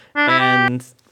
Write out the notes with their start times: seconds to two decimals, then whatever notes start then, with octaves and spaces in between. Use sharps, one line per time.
0.17 D4
0.28 E4
0.40 G4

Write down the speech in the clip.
and